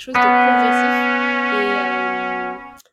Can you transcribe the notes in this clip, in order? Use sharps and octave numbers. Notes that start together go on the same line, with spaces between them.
B3 C#4